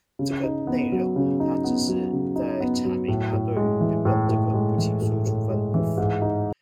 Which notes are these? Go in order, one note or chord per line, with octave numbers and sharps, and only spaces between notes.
C#3
D#4
B3
F#3
C#3
D#4
B3
F#3
C#3
D#4
B3
F#3
A2
A2
G#3
E3
A2
A2
G#3
E3
A2
A2
G#3
E3
G#2
D#4